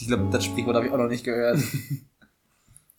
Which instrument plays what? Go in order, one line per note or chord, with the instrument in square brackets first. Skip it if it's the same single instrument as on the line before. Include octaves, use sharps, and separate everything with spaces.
[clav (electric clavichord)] G2 [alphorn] A3 [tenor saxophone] C#4